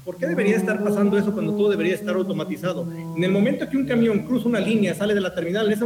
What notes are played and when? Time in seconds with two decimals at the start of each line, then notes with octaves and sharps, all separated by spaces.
0.17 F3
0.35 G3
0.47 F#3
0.72 A3
0.77 G#3
1.03 A#3
1.08 A3
1.38 G#3
1.98 G#3
2.18 G3
2.39 F#3
2.59 E3
2.71 F3
2.84 E3
3.80 D3
4.10 D#3
4.41 E3
4.49 F3
4.58 E3
4.70 D3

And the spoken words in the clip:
¿Por qué debería estar pasando eso cuando todo debería estar automatizado? En el momento que un camión cruza una línea, sale de la terminal, en ese